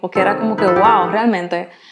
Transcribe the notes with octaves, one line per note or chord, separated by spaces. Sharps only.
C3 D#3 F#3 C4 A4
E3 A3 D#4 B4
A4
G4
A4
B3 D#4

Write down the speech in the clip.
porque era como que, wow, realmente,